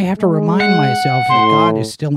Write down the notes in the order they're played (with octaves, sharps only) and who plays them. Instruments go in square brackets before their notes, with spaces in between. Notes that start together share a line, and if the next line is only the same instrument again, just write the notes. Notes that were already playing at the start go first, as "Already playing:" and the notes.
[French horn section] G#3
[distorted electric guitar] F#5
[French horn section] A2 [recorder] C6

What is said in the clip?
have to remind myself that God is still